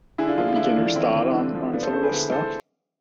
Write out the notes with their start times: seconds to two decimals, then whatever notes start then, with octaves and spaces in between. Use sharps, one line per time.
0.18 D3 E4 G#4
0.28 D4 F4
0.38 F3 D4 F4
0.48 F4
0.56 D3 E4
0.63 D4 F4
0.77 E2
0.85 D4
0.96 E2 C4 E4
1.16 E2
1.35 D3
1.55 F3
1.73 F3 B3 D4
1.83 A4 C5
1.93 D3 A4 C5
2.03 G#4 B4
2.12 D2
2.32 D2 A4 C5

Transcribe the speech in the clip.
a beginner's thought on on some of this stuff.